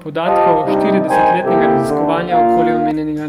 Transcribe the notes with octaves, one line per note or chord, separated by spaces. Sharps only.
F4 G4 C5 D#5 F5 A5
C3 G3 D4 D#4
D#4 A#4 C5 G5 G#5
C3 A#3 E4 G4 A4
D3
A#3 F4 A#4 F5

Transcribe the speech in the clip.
podatkov 40-letnega raziskovanja okoli omenjenega